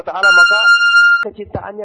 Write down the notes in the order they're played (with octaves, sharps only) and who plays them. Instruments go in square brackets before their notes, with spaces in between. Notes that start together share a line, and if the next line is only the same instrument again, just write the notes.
[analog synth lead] F6